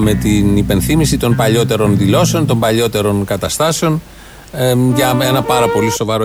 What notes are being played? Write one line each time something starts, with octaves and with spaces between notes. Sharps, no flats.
B1 C3
C3
A#2 E3 A3
D4
A#4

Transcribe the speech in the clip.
με την υπενθύμηση των παλιότερων δηλώσεων, των παλιότερων καταστάσεων. Ε, για ένα πάρα πολύ σοβαρό